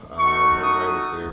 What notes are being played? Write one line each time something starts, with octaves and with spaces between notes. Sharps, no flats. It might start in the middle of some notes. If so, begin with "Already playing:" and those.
A3 D#4 F#4 C#6
D#6